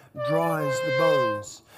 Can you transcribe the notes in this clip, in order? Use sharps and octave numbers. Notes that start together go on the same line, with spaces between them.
D5
C5